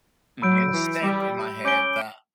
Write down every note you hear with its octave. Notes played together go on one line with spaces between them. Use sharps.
F#3 B5 E6 G6 D7
E3
G3
C#4 D6 G6 D7 G7